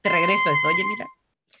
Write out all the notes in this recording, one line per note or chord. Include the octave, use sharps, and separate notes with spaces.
C6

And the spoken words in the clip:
Te regreso eso. Oye, mira,